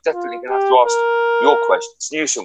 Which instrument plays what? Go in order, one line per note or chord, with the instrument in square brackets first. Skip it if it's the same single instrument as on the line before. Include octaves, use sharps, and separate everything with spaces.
[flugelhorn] F4
G4
A#4